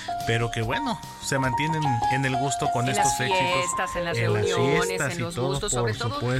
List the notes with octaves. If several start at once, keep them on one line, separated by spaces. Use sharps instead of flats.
F5
A#5
A#5
A#5
A#5
G#5
G#5
F5
F5
G#5
A#5
C6
C6
C5
A#4
G#4
A#4
G#4
A#4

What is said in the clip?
pero que bueno, se mantienen en el gusto con en estos las fiestas, En las reuniones, en los gustos, sobre todo